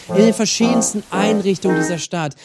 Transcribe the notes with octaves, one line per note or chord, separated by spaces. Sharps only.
A2 F3 A3
C2 A#2 F3 A3 C4
G2 D3 F3 G#3 C4
D#3 G#3 C4 D#4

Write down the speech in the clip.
in den verschiedensten Einrichtungen dieser Stadt,